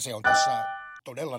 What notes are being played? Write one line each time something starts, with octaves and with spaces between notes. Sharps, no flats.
D#5 G5 D6 E6 F#6 A6